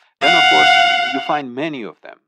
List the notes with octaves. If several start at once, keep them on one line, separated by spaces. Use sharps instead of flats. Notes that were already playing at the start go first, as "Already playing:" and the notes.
F5 F#5